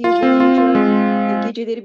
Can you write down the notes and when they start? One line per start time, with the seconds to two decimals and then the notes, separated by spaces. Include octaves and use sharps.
0.04 F4
0.23 C4
0.40 F4
0.58 F4
0.75 G#3